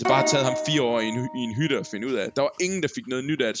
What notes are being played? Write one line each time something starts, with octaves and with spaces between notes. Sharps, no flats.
D#4 F#4